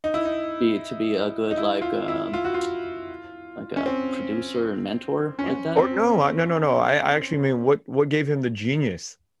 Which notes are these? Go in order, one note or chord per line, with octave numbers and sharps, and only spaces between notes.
D#4
E4
D#4
D#4
E4
F4
E4
F4
F#4
F4
C#4
C4
C#4
C4